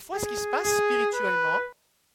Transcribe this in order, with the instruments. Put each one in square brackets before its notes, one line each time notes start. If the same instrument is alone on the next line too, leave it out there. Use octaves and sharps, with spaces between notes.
[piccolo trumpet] G#4
G#4
B4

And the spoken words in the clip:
fois, ce qui se passe spirituellement,